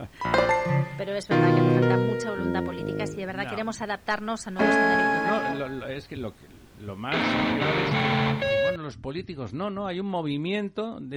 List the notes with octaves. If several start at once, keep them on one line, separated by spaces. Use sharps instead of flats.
A#1 B5
C5 D5
A5 C7
C#3 F3
B2 D#3 F4
A#4
F2
G#1
G#3 A3 C#4 G#5
A3 A#3 C4 D#4 G4 G#4
D3 G4 G#4 A#4
C#3 A3 A4 G5
C#5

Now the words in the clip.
Pero es verdad que hace falta mucha voluntad política si de verdad queremos adaptarnos a nuevo escenario climático. No, es que lo, lo más grave es que dicen, bueno, los políticos, no, no, hay un movimiento de